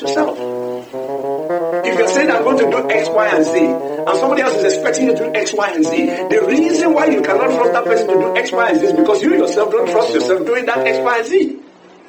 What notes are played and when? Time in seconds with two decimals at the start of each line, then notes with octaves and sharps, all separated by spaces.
0.04 C#3
0.15 C#3
0.37 B2
0.93 C3
1.08 C#3
1.18 C3
1.23 C#3
1.38 D#3
1.49 F3
1.60 E3
1.72 F3
1.83 F#3
1.95 F3
2.05 F#3
2.27 F3
2.39 D3
2.44 D#3
2.50 D3
2.61 C#3
2.71 C3
2.83 C#3
2.94 D#3
3.05 E3
3.17 F3
3.31 D#3
3.46 E3
3.79 C#3
3.89 D3
3.97 D#3
4.06 E3
4.50 D#3
5.84 E3
5.96 F3
6.07 F3
6.18 F#3
6.29 F3
6.40 E3
6.52 E3
6.58 C#3
6.63 D3
6.74 D#3
6.84 F3
6.96 D#3
7.07 D3
7.19 D3
7.30 C#3
7.40 D#3
7.52 E3
7.63 F3
7.85 F3
8.08 F#3
8.52 F#3
8.68 F3
8.82 F3
8.97 F3
9.08 E3
9.30 F3
9.79 F#3
9.86 F3
9.98 E3
10.08 A#2
10.20 B2
10.75 C3